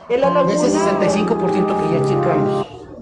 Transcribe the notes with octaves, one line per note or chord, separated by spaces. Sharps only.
F3 C5
G#3 D#4 G4
F3 G#4
G#4
G4
G#3 D#4 G#4
G#4
C#3 G4
F4
G#3 D#4 G4